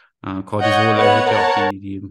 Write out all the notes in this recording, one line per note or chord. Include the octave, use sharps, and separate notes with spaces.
C#5 D#5 F#5 G6
B3 C#5 F#5
A#4 C#5 F#5 A5